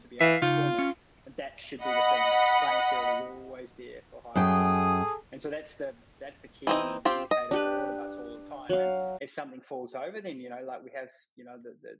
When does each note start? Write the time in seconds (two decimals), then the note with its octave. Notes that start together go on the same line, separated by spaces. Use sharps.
0.21 E3 E5 F5
0.42 C#3 D#4 F4
0.79 C#4
1.82 D#5 F#5 B5
4.36 F#2 G#4 A4 G5 D#6
6.67 E3 C4 D#4
7.05 C4 F4 G4
7.31 D#5
7.51 D4 G4 B4
8.69 F#3 F5